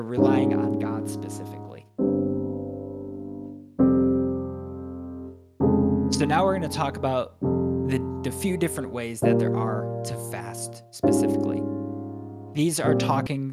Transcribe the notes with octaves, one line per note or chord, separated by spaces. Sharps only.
G#2 G3 C#4 F4
G1 G2 G3 C4
F2 C3 G3 C4 G4
F1 F2 C#3 F3 G#3
F2 C3 G3
A#2 G3 A#3 F4
G#2 G3 C#4 F4
A#2 G3 C4 G4